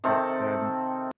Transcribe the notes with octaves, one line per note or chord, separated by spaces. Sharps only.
C3 D#3 C4 A4